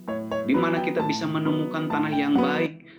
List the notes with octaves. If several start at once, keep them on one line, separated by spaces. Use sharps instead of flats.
A2 C#5
C#5
F#3 B3 B4
G5
A2 A5
F#3 B3
A2 A5
G5
F#3 B3 F#5